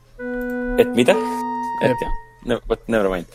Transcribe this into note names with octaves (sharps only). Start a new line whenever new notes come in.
B3 B4
A4 A#5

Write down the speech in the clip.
et mida? et jah, no vot, never mind.